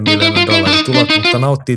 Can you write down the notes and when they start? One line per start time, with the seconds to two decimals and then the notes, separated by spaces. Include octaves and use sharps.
0.08 D#4
0.22 E4
0.37 F4
0.51 E4
0.67 D4
0.73 D#4
0.94 D4
1.10 D#4
1.25 F4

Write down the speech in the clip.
miljoonan dollarin tulot, mutta nauttii